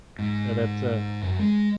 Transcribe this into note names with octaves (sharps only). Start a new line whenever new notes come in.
G#2
F#2
G#3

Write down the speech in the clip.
Er werd uh,